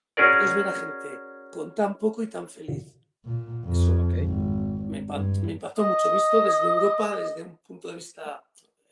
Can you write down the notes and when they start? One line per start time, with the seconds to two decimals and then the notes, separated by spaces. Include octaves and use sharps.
0.17 C#4 F#4 G#4 A#4 D5
3.25 A#2
3.65 F2
4.21 G#1
5.10 G2
5.77 D#5 D#6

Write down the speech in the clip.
es ver a gente con tan poco y tan feliz. Eso me, impa- me impactó mucho, visto desde Europa, desde un punto de vista...